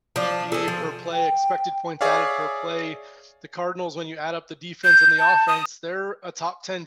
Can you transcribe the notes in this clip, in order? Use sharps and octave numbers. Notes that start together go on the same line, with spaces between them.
F3 D4
G#4 A4
F3
G5
G#4 C#5 D5 E5 F5
G6
A5
D#6